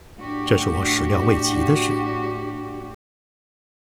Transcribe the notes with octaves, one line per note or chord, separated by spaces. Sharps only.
A2 D4 F#4 G4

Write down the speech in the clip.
这是我始料未及的事。